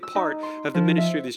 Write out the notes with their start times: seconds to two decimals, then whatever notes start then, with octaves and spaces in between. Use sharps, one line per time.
0.03 E6
0.15 D#4
0.43 C6
0.74 F3
0.98 E5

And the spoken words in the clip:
part of the ministry of this